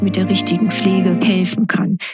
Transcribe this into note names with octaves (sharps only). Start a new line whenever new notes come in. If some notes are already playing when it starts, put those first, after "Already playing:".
Already playing: G#2 D#3 A#3 D4
F4
A#2 G#3 C4 F4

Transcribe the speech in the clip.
mit der richtigen Pflege helfen kann.